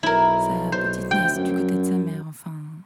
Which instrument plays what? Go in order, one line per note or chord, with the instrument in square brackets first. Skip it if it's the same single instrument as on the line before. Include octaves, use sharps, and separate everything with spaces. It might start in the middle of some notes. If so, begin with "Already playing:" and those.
[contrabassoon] B1 [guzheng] E4 A#4
[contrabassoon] B1 [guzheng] C5
[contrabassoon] D2 [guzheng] G5
[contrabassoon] F#2